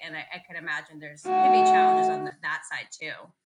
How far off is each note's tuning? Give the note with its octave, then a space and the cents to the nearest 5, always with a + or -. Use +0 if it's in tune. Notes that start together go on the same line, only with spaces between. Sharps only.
A3 -20 F#4 +15